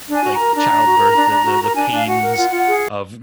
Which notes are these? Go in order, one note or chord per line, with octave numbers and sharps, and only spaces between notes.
D4
G#5
F#4
A#5
A#4
D4 A#5
D4
F#4
A#4
D4
D4
F#4
A#4 A#5
D4 G#5
D4 F5
F#4 F#5
A#4
F4 F#5
F4
F#5
G#4